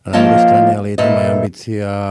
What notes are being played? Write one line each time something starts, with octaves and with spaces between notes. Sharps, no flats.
F3 A#3 F4 C#5 D#5 A5
A#2 A3 B4 D#5